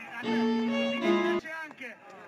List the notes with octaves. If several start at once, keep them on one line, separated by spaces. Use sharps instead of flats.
A#3 A4
C#5
G#3 E4 F4